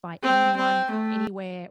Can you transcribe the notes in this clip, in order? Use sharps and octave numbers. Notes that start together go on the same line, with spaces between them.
C4
C4
A3